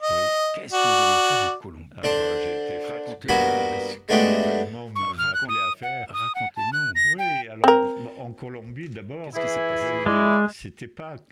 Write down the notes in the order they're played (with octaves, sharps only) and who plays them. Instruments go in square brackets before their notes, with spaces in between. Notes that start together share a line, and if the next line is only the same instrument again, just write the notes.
[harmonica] D#5
F#4 D5
[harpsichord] D3 D4 C5
G2 A#3 B3 F#4 G#5 B5
G#3 A3 B3 D4 F#4 G4
[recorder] C#6
F6
F#6
D#6
F#5
D#6
F#5
A5
F#6
A#6
G5
[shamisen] C4 A#4
[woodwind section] E3 E4 G#4
[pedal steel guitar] G#3 [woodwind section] E4 D5